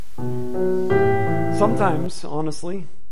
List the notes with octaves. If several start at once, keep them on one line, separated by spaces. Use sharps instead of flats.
B2
F#3
A2 G4
E3
C3